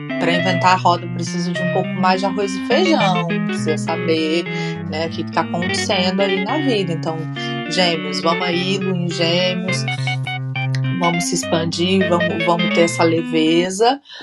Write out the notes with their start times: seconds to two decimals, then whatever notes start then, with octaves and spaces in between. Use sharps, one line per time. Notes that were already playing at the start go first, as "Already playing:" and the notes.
Already playing: D3
0.10 C4 E5
0.34 D#5
0.38 B2 E5
0.68 B2
0.97 F3
1.27 F3
1.55 C#3 D#5
1.84 G3
2.14 C4
2.42 C4
2.71 G#3 D5
2.85 C#5
3.00 E3 D5
3.15 A4
3.30 G#3 G#4
3.49 F#4
3.58 B2
3.68 G#4
3.88 F#3 G#4
4.17 F#3
4.46 E3 G#4
4.75 G2
5.03 A2
5.33 A#3
5.62 G2 F#4
5.69 G4
5.78 F#4
5.91 G3 G4
6.20 C#4 G#4
6.29 G4
6.37 G#4
6.49 C#3 F#4
6.78 C#3
7.08 C#3
7.36 A#3 F4
7.66 D4
7.94 F#3
8.23 F#3
8.32 A4
8.41 G#4
8.53 C#3 G4
8.81 C#3 G#4
9.11 F#3 G4
9.39 A3
9.68 C3 C5
9.88 F#5
9.98 C3
10.07 F#5
10.26 C3 F#5
10.56 C3 G5
10.84 C4
11.04 F#5
11.13 C4 F5
11.43 G2 D#5
11.72 G2
12.01 A3 D#5
12.20 D#5
12.30 A3
12.40 C#5
12.59 G#3 C5
12.71 C#5
12.82 C5
12.88 B2
13.18 B3
13.46 B3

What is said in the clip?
para inventar a roda precisa de um pouco mais de arroz e feijão, precisa saber né, o que está acontecendo aí na vida. Então, gêmeos, vamos aí, Lu em gêmeos, vamos se expandir, vamos, vamos ter essa leveza,